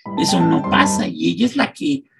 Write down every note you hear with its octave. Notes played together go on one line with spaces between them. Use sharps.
A2 G3 B3 B5
A5
G5
A5
F#2 D#3 G3 C4 C6
B5
A5